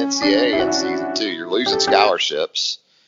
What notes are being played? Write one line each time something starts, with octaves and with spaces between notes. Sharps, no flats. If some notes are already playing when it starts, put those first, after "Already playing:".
Already playing: C#4
D4
E4
F#4
E4
G4
A4
G4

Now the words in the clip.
NCAA in season two. You're losing scholarships,